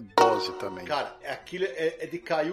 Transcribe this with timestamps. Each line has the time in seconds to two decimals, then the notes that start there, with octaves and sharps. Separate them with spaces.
0.18 F#4 A#4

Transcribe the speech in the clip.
dose também. Cara, aquilo é, é de cair